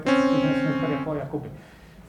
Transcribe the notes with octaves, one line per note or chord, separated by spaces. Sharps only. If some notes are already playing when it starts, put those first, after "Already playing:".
C4 C#4